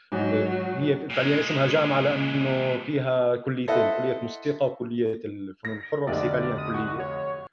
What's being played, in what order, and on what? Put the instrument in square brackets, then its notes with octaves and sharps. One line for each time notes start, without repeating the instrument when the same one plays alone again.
[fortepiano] G#2 [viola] F#3
[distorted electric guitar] A#2 G#3
[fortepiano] E4 A4 C5 D#5 E5 F#5
[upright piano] A#6
[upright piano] F1 B1 D3 [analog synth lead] D5
[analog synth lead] D#6
F#4
C#5